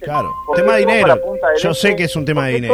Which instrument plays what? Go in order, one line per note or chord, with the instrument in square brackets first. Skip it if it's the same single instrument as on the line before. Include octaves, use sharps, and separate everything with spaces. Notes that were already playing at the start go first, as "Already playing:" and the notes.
[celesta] C6
C5